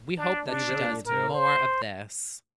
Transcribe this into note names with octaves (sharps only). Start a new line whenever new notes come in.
D4
D4
A#4
C5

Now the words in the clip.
We hope that We she really does more of this.